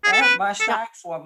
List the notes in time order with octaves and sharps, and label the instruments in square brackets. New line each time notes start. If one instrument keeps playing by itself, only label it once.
[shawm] G#4
A4
B4
A4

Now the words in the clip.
Hè? Waar sta ik voor?